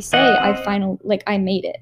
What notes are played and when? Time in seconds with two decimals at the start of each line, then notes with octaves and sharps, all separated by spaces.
0.13 E3 D#5 F#5
0.40 C4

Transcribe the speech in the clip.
say, I finally, like, I made it.